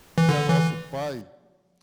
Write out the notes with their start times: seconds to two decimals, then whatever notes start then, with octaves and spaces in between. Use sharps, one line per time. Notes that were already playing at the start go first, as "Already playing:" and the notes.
0.18 E3
0.29 D3
0.49 E3